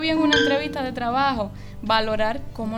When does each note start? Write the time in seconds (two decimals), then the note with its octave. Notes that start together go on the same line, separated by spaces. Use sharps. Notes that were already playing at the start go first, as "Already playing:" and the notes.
0.17 D4
0.33 A#4 G6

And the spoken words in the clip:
bien una entrevista de trabajo, valorar cómo